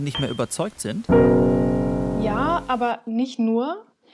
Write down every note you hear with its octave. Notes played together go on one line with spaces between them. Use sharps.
G7
F#1 B2 A#4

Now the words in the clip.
nicht mehr überzeugt sind? Ja, aber nicht nur.